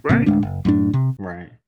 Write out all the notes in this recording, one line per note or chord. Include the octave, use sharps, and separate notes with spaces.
G#1 C3 E3 A#3
D1 A2 G#3 D4
F#1
F#2 A2 D4
C3